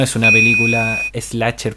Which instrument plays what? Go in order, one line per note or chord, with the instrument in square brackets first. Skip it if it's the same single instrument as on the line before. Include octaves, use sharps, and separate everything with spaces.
[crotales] D#7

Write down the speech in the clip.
es una película slasher